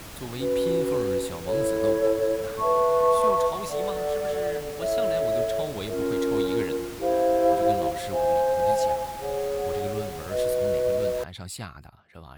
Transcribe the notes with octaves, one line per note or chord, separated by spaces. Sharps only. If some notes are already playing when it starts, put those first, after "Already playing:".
C#4 F#4 B4
E4 A4 C#5
B4 E5 A5 C#6
A4 D5 F#5
E4 A4 C#5 E5
C#4 F4 A#4
E4 G4 C5 F5
C5 E5 G#5
G#4 C#5 F#5
F#4 B4 D#5